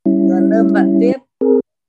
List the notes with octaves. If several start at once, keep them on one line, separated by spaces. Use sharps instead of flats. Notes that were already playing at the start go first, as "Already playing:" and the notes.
G3 C#4 E4
C4 G#4 A#4